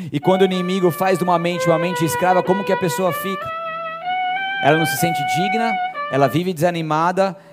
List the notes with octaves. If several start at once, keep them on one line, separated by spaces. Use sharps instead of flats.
F#5
D5
C5
B4
B4
D5
E5
F#5
G5
F#5
D5